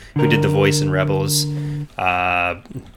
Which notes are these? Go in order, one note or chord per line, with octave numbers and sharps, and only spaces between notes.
D3 A#4